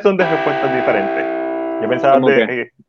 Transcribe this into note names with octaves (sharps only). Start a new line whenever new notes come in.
E4 G4